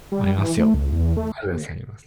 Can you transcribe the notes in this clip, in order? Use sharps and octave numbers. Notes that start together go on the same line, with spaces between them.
G3
E3
A3
C#2
E2
A3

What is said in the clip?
ありますよ。あります、あります。